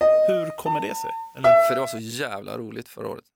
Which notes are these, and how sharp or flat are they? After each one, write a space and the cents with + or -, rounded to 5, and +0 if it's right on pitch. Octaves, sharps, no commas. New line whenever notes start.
D#5 -5
A5 +40
E5 +25